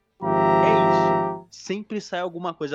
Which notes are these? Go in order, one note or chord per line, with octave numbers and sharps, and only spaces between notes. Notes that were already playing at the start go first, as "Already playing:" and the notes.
G#1 F3 G4 E5 A#5